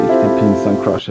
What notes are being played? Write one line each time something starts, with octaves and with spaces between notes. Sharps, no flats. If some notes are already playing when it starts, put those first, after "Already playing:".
Already playing: F4 G4 A4
C4 E4
C4 E4